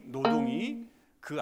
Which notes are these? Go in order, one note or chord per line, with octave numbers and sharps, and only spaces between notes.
A#3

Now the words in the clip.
노동이 그